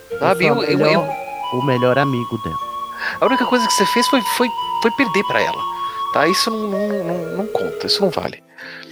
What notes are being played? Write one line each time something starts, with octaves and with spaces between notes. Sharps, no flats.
A#4
C#5
G#5
G5
G#5
B5
B5
C#6
C#6
C#6
B5
A#5
B5
A#5
A#5
B5
A#5
C#6
B5
A#5
C#6
D#5
C#5
G#4
A#4
G#4
A#4
G#4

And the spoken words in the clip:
Sabe? Eu, eu, melhor, eu, o melhor amigo dela. A única coisa que você fez foi, foi, foi perder para ela. Tá? Isso não, não, não, não conta, isso não vale.